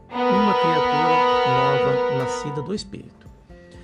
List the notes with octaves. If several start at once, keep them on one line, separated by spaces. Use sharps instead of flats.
B3 A#4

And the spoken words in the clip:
uma criatura nova nascida do Espírito.